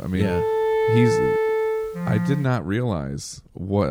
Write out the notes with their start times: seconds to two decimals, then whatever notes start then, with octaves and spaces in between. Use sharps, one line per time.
0.21 A4
1.94 F3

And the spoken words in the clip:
I mean, yeah. he's. I did not realize what.